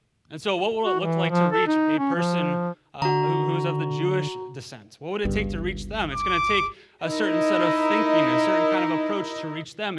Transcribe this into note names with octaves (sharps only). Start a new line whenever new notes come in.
F#4
E3
F3
A4
D#4
C#4
F3
D3 F#4 A#5
G1 C#2 G2
D6
D#4 E4 A#4 D#5